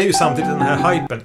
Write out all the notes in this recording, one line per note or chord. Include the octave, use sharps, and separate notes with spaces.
G5
B3 F#5
F#3 G5
C#3 G#5
C#3 G5